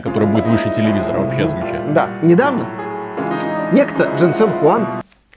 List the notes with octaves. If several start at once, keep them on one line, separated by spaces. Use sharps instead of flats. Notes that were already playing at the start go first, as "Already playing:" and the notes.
C#3 F3 G#3 F4
E4
F4
E4
D#4
A2 F3 G#3 E4
A#2 G3 F4
F#4
A2 F#3
G#4
C#3 E3 G#3 F4
D#4
D#4
D4
C#3 F3 G#3 D#4
E4
F#4
F#4
F4
E4
F4
B2 G3